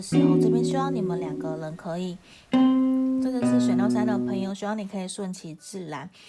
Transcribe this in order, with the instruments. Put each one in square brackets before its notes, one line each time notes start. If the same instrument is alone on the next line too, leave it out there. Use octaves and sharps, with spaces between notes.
[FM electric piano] E3 B3 C#4 D4 F#4 C#5
[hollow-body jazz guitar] C4
B2